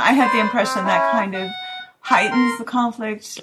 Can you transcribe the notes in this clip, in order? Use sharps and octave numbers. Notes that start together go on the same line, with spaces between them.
B4 C5 D5 C6
C4
C#4 E4
F#5
G5
A#4 C6